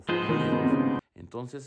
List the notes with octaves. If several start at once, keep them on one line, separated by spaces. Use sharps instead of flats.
F3 G#3 B3 D#4 G#4 C5
D#3
B2
C3
C#3